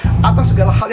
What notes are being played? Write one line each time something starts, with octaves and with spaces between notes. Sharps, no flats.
A1 E2 B2 E3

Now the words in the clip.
atas segala hal